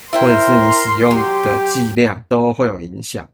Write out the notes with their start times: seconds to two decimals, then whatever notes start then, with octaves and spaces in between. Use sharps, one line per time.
0.13 E4 A#4 C5 G5 C6
1.11 F#3 G4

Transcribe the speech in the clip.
或者是你使用的剂量都会有影响。